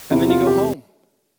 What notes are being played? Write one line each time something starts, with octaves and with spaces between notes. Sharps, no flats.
E2 C3 E3 E4
F4
G4